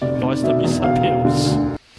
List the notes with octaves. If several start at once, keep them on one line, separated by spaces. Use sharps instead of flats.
F1 D5
F1
B2 E5
E2
E1 F5
E1
D3
D2